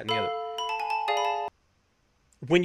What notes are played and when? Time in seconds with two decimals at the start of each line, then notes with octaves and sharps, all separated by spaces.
0.09 A4 F5 B5
0.58 B5
0.69 A5
0.80 G#5
0.90 A5
1.08 G#4 D5 F5 G#5
1.17 B5
1.25 A5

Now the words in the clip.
and the other. When